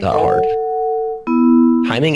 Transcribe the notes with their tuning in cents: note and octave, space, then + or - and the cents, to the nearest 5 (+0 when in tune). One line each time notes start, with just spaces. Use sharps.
A4 +25 F#5 +0
B3 +0 E4 +0